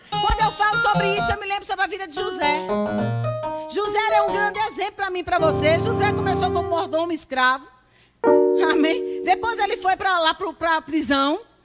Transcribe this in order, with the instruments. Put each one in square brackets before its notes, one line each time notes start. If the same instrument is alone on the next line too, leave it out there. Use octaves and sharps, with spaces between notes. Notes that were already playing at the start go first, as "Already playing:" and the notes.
[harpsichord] G#4
D#4
A#4
F3
A#3
F#4
F#3
G#3
G#2
A#2
D#5
D#4
G#4
E5
F#3
C#6
[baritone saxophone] F2 [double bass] A2 [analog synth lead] D3 [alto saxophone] G4
[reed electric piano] D4 F#4 A#4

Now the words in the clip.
Quando eu falo sobre isso, eu me lembro sobre a vida de José. José é um grande exemplo para mim para você. José começou como mordomo escravo. Amém? Depois ele foi para lá para a prisão.